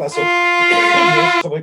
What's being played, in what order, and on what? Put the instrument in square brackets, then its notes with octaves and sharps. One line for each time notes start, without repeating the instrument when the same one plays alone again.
[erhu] F4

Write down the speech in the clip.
לעשות, ויש חברי